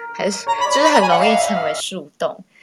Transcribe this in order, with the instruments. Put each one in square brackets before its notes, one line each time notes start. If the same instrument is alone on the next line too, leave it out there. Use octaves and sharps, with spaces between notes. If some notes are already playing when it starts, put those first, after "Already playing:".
Already playing: [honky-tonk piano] A#4
[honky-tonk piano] C#5 [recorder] A#5
[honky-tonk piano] C#5 [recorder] B5
[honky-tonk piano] D5
[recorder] B5
B5
A#5
G#5
[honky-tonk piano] D5 [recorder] F#5
[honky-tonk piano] D#5 [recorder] F5
[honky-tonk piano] E5
F5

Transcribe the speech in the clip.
还是就是很容易成为树洞。